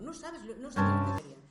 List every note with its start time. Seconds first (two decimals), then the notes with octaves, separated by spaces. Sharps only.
0.76 G2 C3 C4 C#4 A5